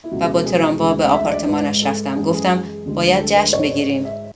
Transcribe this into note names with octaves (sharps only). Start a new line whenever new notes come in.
E4
C#2 B2 F#3 F#4
G#4
A4
G#4
D2 D3 G#3
E5
D5
G#2 G#3 B4
A4
F#2 E3 G#3 G#4
G#4
D2 D3 G#3
A4
B4
G#2 G#3 C#5
E5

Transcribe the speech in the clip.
و با تراموا به آپارتمانش رفتم. گفتم باید جشن بگیریم.